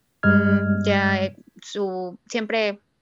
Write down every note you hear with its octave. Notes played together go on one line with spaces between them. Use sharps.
G2 G3 G#3 D#5 F6 G#6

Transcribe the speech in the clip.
mm, ya su, siempre